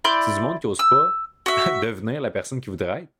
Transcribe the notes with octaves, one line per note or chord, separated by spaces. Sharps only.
E4 D5 C6 G6
E6
F#4 E5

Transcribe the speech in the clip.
C'est du monde qui n'ose pas devenir la personne qui voudrait être.